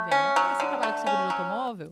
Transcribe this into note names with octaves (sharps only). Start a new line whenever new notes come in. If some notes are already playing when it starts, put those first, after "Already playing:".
Already playing: A3
C#4
F#3
D3
A3
C#4
F#3